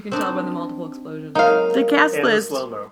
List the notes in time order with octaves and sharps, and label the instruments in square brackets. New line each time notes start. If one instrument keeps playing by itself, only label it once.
[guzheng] C4 D4 D#4
[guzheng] F#3 G#3 A#3 [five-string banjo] D#4 F5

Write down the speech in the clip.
can tell by the multiple explosions The cast And the slow mo.